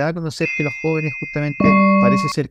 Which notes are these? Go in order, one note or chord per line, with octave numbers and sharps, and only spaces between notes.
C7 D#7 E7
G3 C#6 C7